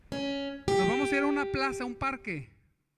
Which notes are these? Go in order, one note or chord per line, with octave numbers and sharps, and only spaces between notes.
C#4
G4